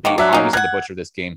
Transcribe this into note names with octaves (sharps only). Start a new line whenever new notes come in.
D#3 F#3 A#3
F#3 D4 E5 F#6
F#3 A#3 C#4 D#4
A#4 F#5 F#6 G#6